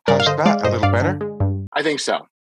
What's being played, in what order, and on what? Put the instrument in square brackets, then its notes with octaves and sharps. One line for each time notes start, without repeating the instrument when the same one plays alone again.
[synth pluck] G2 A#4 D5
F5
D3 C5 D#5
G#3 D5 F5
G2 C5 D#5
G2 D5 F5
D3
G#3
G2